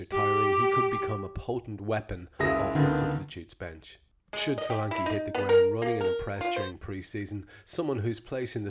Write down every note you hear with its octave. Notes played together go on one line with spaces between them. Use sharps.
G4
F#1 C#2 G#3 E5 D#6 A#6
C#2 D3 D#3 B3
G#3
D#5
G4
E4
D#4
B3
A#4
A#3
A#4
F4
C5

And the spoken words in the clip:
are tiring, he could become a potent weapon off the substitutes bench. Should Solanke hit the ground running and impress during pre-season, someone whose place in the